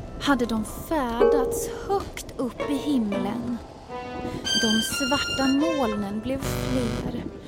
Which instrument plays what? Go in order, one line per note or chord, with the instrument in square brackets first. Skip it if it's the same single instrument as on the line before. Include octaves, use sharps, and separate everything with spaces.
[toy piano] G4 G#4 A#4 C#5 G#5
[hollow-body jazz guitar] A4 A#4 C#5
C2 A3 B3 D5
[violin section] B3
G6
F6
C5
[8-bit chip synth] G1 B2